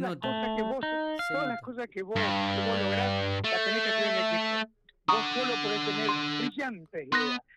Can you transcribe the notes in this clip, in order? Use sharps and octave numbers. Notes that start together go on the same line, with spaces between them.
A3
D#4
F5
G2
A3
D4 F#5 A#5 C#6 D#6
C6
B3 C6 F#6 A#6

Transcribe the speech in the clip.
las cosas que vos todas las cosas que vos que vos lográs las tenés que hacer en equipo vos solo podés tener brillantes ideas